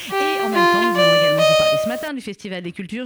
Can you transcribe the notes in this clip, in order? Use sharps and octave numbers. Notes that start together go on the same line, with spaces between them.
G4
F4
D5
D#5